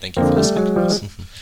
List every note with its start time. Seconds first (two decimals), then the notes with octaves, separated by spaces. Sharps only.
0.17 F2 D3 A#3 C4
0.36 G3 A3
0.56 F#3 G#3
0.76 F3 G3
0.90 G#3